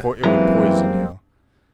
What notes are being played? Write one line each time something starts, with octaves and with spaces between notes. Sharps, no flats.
F#2 E3 G3 G#3 A#3 C4 A#5